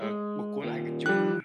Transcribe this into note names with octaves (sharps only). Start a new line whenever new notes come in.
G#3
A#2 D#3
F3 G3 G4 F#6